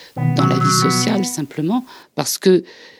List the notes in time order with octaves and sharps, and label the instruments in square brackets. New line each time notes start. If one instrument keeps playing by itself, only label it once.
[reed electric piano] B2 D#3 [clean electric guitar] B3
[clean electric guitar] F#3
F#3
[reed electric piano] F3 [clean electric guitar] B3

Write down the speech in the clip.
dans la vie sociale simplement, parce que